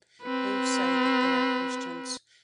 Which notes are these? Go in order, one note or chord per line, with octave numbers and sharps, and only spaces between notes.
C4 B4